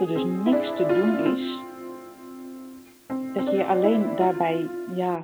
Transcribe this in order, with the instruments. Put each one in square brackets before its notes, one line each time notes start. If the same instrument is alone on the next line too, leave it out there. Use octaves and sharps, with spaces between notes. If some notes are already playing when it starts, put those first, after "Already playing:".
Already playing: [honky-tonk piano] G#4
C4
E4
D4
F4
C4
C4
C4
D4
E4
F4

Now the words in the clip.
er dus niks te doen is. Dat je alleen daarbij ja,